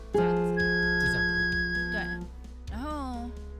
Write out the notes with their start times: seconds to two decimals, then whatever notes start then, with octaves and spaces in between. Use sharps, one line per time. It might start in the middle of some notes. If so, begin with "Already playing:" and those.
0.14 F3 G#4
0.57 G#6